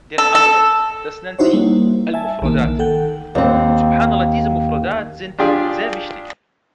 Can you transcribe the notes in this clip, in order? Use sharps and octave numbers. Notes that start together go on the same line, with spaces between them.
A4
A4
D#4 E4 F#4 C5 C#5
G3 A#3
E5 G#5 A5
B1 D#3 A#3
D#3
D#3 A4 F#5 G5
D#2 C4
D4 F4 G4 G#4 D5